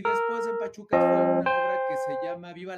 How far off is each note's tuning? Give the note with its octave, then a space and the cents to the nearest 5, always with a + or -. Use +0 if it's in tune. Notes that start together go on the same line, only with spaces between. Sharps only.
A#4 -5 E6 +0
F3 +0 C4 +40 D#5 +0
C5 +0 G5 +30